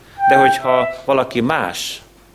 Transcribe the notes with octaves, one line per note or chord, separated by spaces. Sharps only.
G5
E5